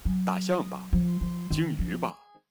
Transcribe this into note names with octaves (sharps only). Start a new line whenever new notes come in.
F#3
F3
F3
D#3
F3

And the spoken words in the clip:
大象吧？鲸鱼吧？”